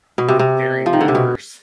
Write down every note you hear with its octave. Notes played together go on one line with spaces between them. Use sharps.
B2
C3
C3
F3
D#3
D3
C3
B2